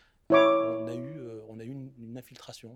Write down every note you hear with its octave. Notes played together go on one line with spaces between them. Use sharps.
E4 C#5 D6